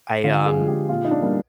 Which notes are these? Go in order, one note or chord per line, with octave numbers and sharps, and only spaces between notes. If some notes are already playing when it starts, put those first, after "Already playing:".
D3 F4
G#4
F3 G#3
G4
A#2 F4
D#4
D4
G3 A#3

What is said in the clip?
I um."